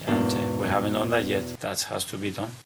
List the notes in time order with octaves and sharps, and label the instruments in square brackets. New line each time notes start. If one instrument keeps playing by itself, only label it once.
[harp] E2 B2 [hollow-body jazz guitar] G#2 A#3 D4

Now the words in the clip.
And uh, we haven't done that yet. That has to be done.